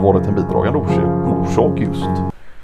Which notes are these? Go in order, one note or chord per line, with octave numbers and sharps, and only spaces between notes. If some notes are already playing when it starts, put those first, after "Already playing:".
Already playing: F#2
C#3 F3
F#2
C#3 F3
F#2
C#3 F3
F#2